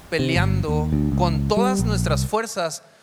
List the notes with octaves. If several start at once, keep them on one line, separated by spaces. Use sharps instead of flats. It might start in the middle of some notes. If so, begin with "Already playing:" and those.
C3
G1
D#2
D2
C#2
G3
A#1
C2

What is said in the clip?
peleando con todas nuestras fuerzas